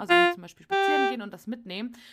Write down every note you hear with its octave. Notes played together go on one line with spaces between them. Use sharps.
F4
G4